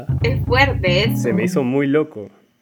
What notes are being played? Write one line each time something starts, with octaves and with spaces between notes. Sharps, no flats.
E2 C3
C#2 G2 B2 D3
C#2 G2 B2 C#4
D#1 C#3 G#3
B2 G#3 C#4
F3 F#3